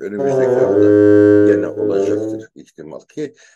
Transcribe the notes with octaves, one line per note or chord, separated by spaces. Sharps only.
C#3
C3
B2
C3
G2
G#2
G#2
G2
G#2
A2